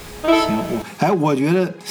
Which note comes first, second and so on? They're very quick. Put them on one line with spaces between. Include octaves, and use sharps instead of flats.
D#4 E4 A4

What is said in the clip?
行，我哎，我觉得，